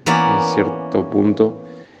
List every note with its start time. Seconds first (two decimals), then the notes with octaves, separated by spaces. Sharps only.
0.06 E3 A#3 B3 C#4 D5